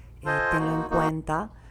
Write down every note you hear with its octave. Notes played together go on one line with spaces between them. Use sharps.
F4 A4 C5 D#5 G#5
A#3 D#4 F#4
A#3 D#4 F#4